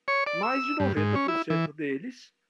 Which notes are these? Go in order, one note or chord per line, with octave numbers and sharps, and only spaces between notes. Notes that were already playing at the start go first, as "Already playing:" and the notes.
C#5
D5
E6
G2
G#2
C#4
E4
E3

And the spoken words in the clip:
mais de 90% deles,